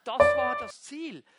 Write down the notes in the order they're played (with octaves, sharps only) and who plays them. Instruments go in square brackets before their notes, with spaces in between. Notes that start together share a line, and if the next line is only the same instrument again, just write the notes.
[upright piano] D5